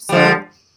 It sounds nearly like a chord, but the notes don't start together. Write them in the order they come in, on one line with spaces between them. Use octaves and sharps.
G3 F3 D3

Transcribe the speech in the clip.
So